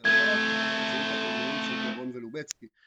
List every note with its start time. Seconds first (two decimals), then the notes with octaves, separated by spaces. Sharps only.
0.05 A3 C4 G#6